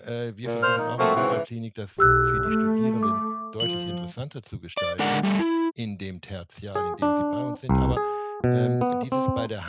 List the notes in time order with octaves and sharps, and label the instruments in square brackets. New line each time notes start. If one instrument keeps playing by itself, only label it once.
[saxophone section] A#2
[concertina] C5 F6
D#4
[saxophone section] A#2 F3 A3 [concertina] C4 F#4
[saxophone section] G#2 C#3 E3
[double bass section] B1 [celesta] G4 E6 F#6
[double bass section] A3
[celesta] D6
[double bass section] F3 [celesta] F#7
[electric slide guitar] D5
D3 G#3 A#4 D5 F#5
G3 A3
E4
[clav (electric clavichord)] G#4
D4
C2
G#4
B2
B3
C4